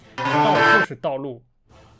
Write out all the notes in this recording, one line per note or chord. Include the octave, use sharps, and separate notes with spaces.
B2
C3
D3
A2 A3